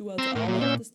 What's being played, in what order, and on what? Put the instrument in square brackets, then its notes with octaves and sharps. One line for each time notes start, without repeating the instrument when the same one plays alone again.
[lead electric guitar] C4 [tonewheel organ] A#5 C6 E6
[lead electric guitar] A2 [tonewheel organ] A#4
[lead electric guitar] A#2 [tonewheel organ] F#3
[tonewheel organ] C#4 E6 G6